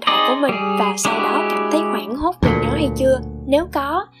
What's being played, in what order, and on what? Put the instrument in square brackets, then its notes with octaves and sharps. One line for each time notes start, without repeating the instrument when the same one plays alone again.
[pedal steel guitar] C4 D#4 G#4 D5 D#5
G3 G#4
G#3 D4 E4 F#4 G4
[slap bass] D2 A#2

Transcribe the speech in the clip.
thoại của mình và sau đó cảm thấy hoảng hốt vì nó hay chưa? Nếu có,